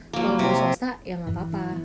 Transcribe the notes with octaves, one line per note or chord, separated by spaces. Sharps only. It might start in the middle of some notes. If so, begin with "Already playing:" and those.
F#3 A#3
C3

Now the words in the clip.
kalau mau swasta ya nggak apa-apa.